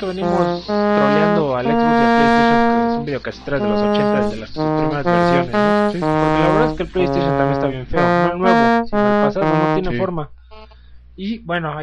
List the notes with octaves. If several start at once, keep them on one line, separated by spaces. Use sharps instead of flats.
F3
G#3
A#3
G#3
D#3
F3
G#3
D#3
C#3
F3
A#3
G#3
D#3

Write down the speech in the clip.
que venimos troleando al Xbox y al PlayStation, que son videocaseteras de los 80 desde las sus primeras versiones, ¿no? Sí. Porque la verdad es que el PlayStation también está bien feo. No el nuevo, sino el pasado, no tiene Sí. forma. Y bueno,